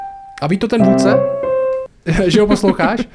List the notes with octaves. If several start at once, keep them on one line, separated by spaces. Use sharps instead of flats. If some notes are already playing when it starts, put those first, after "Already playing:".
Already playing: G5
C3 G3 C4 E5
C5
C#5
C5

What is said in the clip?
A ví to ten vůdce? že ho posloucháš?